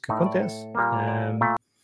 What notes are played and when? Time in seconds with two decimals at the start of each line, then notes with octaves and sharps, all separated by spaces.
0.09 A2 A3 D#4
0.18 A#4
0.26 D5
0.34 A#4
0.42 A4
0.75 A#2 G3 A#3
1.08 D5
1.41 A#2 A3